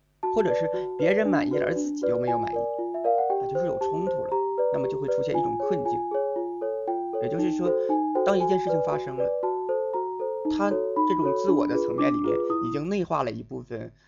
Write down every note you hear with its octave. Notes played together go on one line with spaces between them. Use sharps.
F#4 A5
B4 D5
F#4
B4 D5
D4
F#4 B4 D5
D4
F#4 B4 D5
F4 G#5
A#4 D5
F4
E5
A#4 D5 F5
F#5
G4 G5
C5
G4 A5
C5
G4 A#5
B4 D5
G4
B4 D5
F4 G#5
G#4 C#5
F4 G#5
G#4 C#5
F4
A4 C#5
F4 G5
A4 C#5
D#4
F#4 A4 C5
D#4 G#5
F#4 A4 C5 G5
F#4 G#5
B4 D5
F#4
B4 D5
F#4 A5
A4 C5
F#4 A#5
A4 C5
D#4
F#4 A4 C#5
D#4 B5
F#4 A4 C#5
D4
F4 G#4 B4
D4 D6
F4 G#4 B4
E4 D#6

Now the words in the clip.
或者是别人满意了而自己又没有满意，啊，就是有冲突了，那么就会出现一种困境。也就是说，当一件事情发生了。他这种自我的层面里面已经内化了一部分